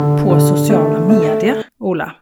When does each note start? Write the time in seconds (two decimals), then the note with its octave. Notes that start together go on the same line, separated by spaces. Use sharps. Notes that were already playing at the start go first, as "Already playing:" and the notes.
Already playing: D3
0.30 D3
0.70 A3
1.10 A3